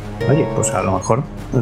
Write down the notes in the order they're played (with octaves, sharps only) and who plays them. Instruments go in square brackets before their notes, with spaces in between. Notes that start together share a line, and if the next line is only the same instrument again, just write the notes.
[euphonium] A2 [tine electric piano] C3 [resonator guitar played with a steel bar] A#4 [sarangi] C#5